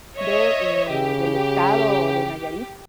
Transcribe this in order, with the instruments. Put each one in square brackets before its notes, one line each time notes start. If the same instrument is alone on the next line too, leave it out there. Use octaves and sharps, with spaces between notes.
[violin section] C#5 D#5 E5
[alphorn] C#3 [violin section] G4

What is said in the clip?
de, del Estado de Nayarit,